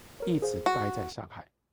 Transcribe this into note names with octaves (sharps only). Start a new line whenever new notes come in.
A#4 C#5
G#4 C5 F5
F#4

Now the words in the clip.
一直待在上海，